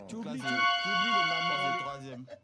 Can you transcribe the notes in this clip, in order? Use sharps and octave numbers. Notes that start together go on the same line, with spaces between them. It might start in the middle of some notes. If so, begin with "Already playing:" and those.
F5 C#6 F#6